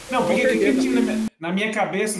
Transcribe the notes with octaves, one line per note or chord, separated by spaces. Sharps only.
C5
E4
A4
E4
C4
F#4
A3
A3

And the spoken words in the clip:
Não, porque que, que tinha na minha, na minha cabeça?